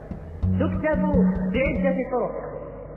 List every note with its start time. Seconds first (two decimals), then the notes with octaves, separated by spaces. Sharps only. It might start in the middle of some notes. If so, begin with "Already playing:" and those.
0.11 E2
0.42 F#2
0.74 E3
0.93 F#3
1.13 F#3
1.35 F#3
1.55 E3
1.65 E3
1.75 F#3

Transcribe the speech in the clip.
تكتب بعدة طرق.